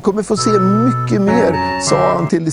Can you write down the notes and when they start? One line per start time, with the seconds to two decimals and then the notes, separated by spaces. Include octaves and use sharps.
0.37 B2 A4
1.28 F2 F#3 C#4 A#5
1.53 A5 A#5
1.87 D3 G4 E5 C6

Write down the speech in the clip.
kommer få se mycket mer, sa han till